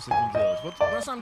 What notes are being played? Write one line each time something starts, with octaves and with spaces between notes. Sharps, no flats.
G#5
D#5
D5